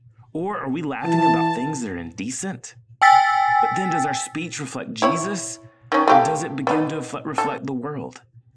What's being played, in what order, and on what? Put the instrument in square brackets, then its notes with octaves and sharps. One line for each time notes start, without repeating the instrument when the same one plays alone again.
[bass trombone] E3 [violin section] A5
[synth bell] G5 G#5 E6 A6 B6
[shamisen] E4 C#5
D#3 C#4
A3 G4 F5
B3 D#4
A4